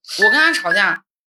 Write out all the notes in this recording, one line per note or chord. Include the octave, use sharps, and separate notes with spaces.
A6
G#6